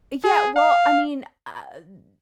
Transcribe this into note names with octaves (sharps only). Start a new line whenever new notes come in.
G#4
F5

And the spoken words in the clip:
Yeah, well, I mean, uh,